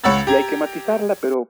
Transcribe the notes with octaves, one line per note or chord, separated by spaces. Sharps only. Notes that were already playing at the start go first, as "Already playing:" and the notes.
C#2 C#5 F#5 B5 E6 A6
G4 A#5 G#6